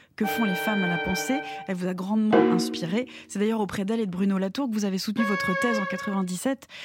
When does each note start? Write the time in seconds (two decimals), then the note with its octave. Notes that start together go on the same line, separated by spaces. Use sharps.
0.22 D3 D#3 D4 D#4 G5
2.33 A#3 D#4 E4 F#4 A#4 C5
5.17 C#5